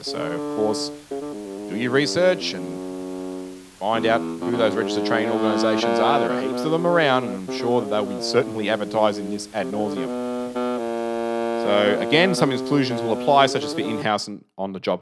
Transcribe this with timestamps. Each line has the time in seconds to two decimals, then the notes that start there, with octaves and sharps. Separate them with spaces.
0.07 C#3
0.16 D3
1.11 C#3
1.21 D3
1.33 G#2
1.46 G2
1.57 G#2
2.04 G2
2.42 F2
2.51 F#2
3.93 E2
4.41 F2
4.52 F2
4.64 F#2
4.76 G2
4.88 G#2
5.24 A#2
5.35 A2
5.82 A#2
6.29 B2
6.41 C3
6.53 B2
6.65 C3
6.77 C3
6.88 D3
7.01 C#3
7.13 C3
7.24 B2
7.48 C3
7.59 C3
7.71 B2
7.84 C#3
7.95 C3
8.06 B2
8.18 A#2
8.43 A2
8.66 G#2
9.61 C3
9.72 C#3
9.79 D#3
9.84 D3
9.96 C3
10.07 B2
10.55 B2
10.79 A#2
11.85 B2
11.96 A#2
12.20 B2
12.36 B2
12.44 C3
12.90 A#2
13.14 B2
13.38 C3
13.50 C#3
13.61 D3
13.73 E3
13.80 C#3
13.85 D3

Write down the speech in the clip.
So, of course, do your research and find out who those registered training organisations are. There are heaps of them around, and I'm sure that they'll be certainly advertising this ad nauseum. So, again, some exclusions will apply, such as for in house and on the job